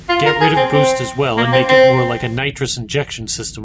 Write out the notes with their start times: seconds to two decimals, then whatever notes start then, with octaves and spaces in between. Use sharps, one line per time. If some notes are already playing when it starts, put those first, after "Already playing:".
0.09 F4
0.26 A#4
0.41 G#4
0.57 C4
0.73 C4
1.37 A#3
1.52 C4
1.69 C4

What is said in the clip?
Get rid of boost as well, and make it more like a nitrous injection system